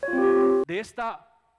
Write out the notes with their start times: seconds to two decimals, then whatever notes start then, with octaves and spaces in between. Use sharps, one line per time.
0.03 C#5
0.08 F4
0.13 C4
0.18 G4